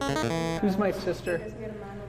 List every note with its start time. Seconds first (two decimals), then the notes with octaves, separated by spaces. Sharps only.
0.01 C#4
0.08 C#3
0.16 D#4
0.23 A#2
0.30 E3